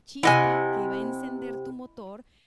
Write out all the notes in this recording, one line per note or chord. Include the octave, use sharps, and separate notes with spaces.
C3 E4 D#5 F#5 G#5